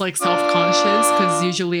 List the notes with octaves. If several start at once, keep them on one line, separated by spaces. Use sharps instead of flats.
D4 F4 D6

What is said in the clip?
like self conscious because usually